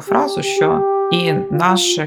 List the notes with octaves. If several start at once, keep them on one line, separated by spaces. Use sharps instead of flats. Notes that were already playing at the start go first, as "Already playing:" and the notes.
G4
G4
F4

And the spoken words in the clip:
фразу, що і наше